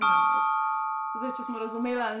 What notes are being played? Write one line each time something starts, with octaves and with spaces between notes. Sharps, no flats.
A5 C#6 D#6 F6 D7